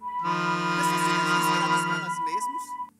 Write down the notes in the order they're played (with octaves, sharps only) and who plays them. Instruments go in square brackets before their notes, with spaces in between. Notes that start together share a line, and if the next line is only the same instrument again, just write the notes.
[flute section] B5
[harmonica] D#3 F3 F6